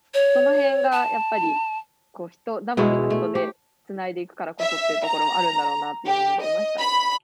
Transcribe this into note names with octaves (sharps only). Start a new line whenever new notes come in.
C#5
A5
B2 G#3 E4 C#5
A3
G4
E5
A#5
G4
D#5
B5